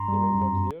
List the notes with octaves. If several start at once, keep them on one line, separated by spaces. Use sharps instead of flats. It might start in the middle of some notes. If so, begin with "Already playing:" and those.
Already playing: G2 A#5 C6
G3
F#2